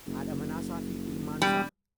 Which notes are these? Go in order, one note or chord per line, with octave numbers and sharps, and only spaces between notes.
F#1
E1 G3